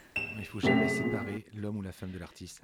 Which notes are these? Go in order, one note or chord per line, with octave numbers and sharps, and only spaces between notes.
E7
F#2 C3 A3 G4 B6 F7
G#4
A#2